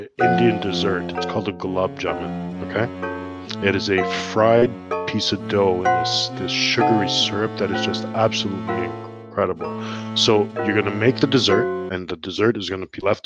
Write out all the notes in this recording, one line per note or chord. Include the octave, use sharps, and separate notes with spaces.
F2 F3 A4 C5 D#5 F#5
F2 F3
A4 C#5 F#5 A#5
C#3
F2 F3 C#4 F4 A4 D#5 A#5
F#2 F#3
F4 A4 C#5 A5 C#6
A2 A3
F#2 F#3 A#4 F5 C6
A4 D#5 A5 C#6
A2 A3
A#2 A#3 F4 C5 F#5 C6
C3 C4
C3 C4 D#4 A4 D#5 F#5 A5
A2 A3
C#4 F4 C5
A2 A3
C#4 F4 A#4 F5 C6
A2 A3 A4 D#5 A#5 C#6
A2 A3 C#4 F4 A#4 D#5
F#2 F#3 F#4 C5 F5 C6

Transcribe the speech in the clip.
Indian dessert. It's called a gulab jamun. Okay. It is a fried piece of dough in this this sugary syrup that is just absolutely incredible. So you're going to make the dessert, and the dessert is going to be left